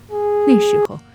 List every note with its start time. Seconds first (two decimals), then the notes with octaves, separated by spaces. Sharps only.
0.11 G#4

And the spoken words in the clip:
那时候